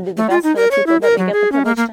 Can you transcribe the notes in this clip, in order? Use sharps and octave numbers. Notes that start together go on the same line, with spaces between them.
A3
F4
D#4
A#4
C#5
E4
A#4
F#3
G#4
C#4
A#3
A#3